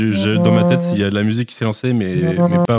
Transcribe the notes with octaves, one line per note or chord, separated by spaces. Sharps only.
G3
F3
D3
E3
F3
F3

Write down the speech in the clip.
Dans ma tête, il y a de la musique qui s'est lancée, mais mais pas